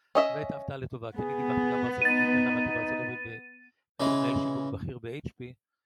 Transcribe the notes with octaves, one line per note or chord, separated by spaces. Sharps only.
C#4 D#5 E5
B3 G#4
D#4 A6 D#7
C#3 E3 G#3